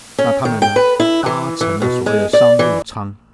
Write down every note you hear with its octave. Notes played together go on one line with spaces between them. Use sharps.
C#4
D#3
G5
B4
E4
E3
E3
B2
G#3
D5
E3